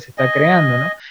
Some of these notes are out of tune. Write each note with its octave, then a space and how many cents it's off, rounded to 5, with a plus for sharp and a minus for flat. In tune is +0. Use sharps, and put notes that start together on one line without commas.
D#5 +0 G#5 -10